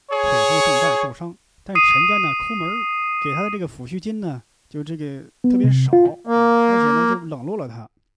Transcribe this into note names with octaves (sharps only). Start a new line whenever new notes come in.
G#4 C#5
D#6 C7 D#7
B3
C3
F4
A#3